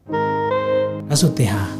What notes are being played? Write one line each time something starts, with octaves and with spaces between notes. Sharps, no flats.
A#4
C5